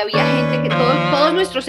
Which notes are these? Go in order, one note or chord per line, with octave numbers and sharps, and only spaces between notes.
D#2 C#4 B4 C#5 D5
F3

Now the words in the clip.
había gente que, todos nuestros